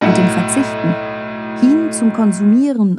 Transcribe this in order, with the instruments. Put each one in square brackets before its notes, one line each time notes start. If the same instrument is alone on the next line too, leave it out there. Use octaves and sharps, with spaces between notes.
[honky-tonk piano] B1 A2 E4 F#5